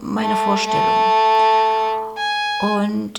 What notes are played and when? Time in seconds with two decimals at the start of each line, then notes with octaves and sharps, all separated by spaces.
0.19 A3
0.66 A3
2.17 G#5